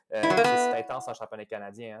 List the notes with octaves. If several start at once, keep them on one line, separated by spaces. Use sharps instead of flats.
E4
F#3
A#3
B3